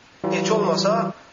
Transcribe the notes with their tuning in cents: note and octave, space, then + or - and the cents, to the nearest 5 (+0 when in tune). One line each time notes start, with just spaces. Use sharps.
E3 +0 G3 -45 F4 +0